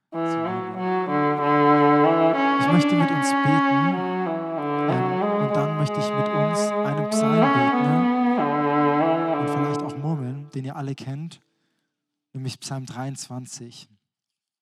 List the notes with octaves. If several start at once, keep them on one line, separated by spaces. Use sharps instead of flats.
E3
F#3
F#3
D3
D3
E3
C#4
D4
C#4
F#3
E3
D3
F#3
G#3
G#3
A3
C#4
B3
D3
E3
D3